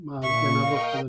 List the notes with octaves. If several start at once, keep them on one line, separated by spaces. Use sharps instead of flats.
A#2 E5 C#6
A#4 D#5 F5 G5